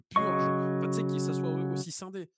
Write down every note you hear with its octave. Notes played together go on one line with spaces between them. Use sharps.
C#3 F#3 D#5 C#6